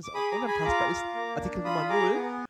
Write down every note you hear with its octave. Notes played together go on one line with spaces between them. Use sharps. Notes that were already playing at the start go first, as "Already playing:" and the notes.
D6
G#4 B5 D#6
A#5 D6
G#4
G#5 B5
B5
F4 A#5 D6
F4
A#3
D4
F4 B5 D#6
G#4 A#5 D6
B3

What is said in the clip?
ist unantastbar ist, Artikel Nummer 0,